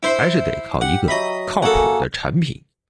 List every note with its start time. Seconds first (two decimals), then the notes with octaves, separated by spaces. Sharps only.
0.03 E4 C5 C6
0.81 G4 F#5 G5
1.08 F#3 D#5 E5 B5
1.63 A#3 F#4 G#4 A4 F#5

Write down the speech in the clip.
还是得靠一个靠谱的产品。